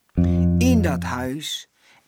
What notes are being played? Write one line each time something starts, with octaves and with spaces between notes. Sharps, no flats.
F2